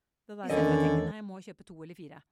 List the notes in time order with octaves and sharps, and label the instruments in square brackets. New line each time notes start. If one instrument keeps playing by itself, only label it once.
[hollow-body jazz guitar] E2 A#4 D#5 [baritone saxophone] D3 [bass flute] D#3 [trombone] C#4